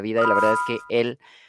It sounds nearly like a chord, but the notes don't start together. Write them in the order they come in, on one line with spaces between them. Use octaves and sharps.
D#6 F6 B5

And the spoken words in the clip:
vida. Y la verdad es que él